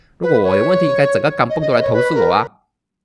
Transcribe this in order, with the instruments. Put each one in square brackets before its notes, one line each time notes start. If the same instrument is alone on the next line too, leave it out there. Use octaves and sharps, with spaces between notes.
[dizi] B4
C#5
D#5
D#5
D#5
B4
C#5
B4
A#4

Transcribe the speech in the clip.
如果我有问题，应该整个钢蹦都来投诉我啊！